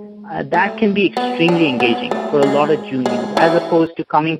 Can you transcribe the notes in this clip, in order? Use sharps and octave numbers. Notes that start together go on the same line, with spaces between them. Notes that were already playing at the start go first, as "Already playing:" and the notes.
Already playing: G#3
A3
B3
D4
B3
A3
G#3
G#3
E3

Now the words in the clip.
uh, that can be extremely engaging for a lot of juniors, as opposed to coming